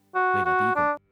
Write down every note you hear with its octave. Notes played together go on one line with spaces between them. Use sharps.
F#4
F#4
D4